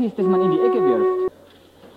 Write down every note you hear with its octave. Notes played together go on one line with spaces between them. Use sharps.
F#4